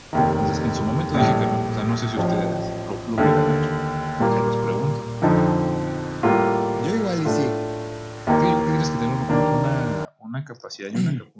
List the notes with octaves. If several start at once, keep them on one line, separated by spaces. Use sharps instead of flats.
F1 D#2 D#3
A#1 A2 G3
A1 A2 F3
D#2 D3 A3
A#2 G3 A#3 F4
F2 D3 F3 C4 D#4
A2 G3 A#3 F4
A2 A3 D4 F4
D#2 D#3 A#3 D#4
D#2 D#3 A#3 D4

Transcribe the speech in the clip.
Entonces, en su momento dije que no. O sea, no sé si ustedes lo, lo hubieran hecho. Se los pregunto. yo igual y sí. Sí, yo creo que tienes que tener un- un- una, una capacidad y una,